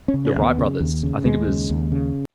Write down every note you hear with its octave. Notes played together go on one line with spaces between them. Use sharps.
C#4
C#3
C#4
D#2
B3
C#3
D#2
C#3
D#2 G#3
C#3
D#2
C#3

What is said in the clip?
the yeah. Wright brothers, I think it was